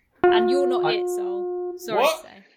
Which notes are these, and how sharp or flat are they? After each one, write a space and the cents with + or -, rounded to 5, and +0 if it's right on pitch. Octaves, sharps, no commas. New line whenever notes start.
F4 +40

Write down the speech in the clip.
And you're not I- it Sol sorry What?